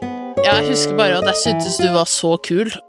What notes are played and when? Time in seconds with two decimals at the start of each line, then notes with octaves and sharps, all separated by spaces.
0.02 B3
0.37 C#5
0.52 D3
1.22 D#5
1.45 E3
1.65 G4
1.79 F4